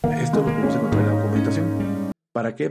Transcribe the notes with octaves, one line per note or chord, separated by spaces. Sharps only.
D#3 A#3
G#3
A#3
C#4
G#2 D#4
C#4
G3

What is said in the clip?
esto lo podemos encontrar en la documentación. ¿Para qué?